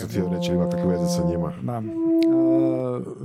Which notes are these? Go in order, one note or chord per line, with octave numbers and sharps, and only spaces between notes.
F3
E4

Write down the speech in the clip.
sam htio reći, ima kakve veze sa njima. Da. A,